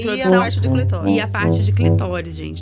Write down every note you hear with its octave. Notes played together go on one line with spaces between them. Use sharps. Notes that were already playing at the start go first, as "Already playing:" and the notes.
F#3
C3
G2
E2
E2